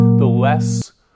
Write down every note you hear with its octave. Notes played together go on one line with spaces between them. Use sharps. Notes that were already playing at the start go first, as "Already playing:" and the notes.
Already playing: A#2 F#3 A#3